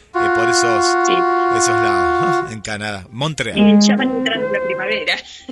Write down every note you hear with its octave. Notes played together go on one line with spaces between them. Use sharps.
F4 F#4
G#3
C4
C5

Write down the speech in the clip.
eh, por esos, esos lados, ¿no? En Canadá. Montreal. Sí, ya van entrando la primavera.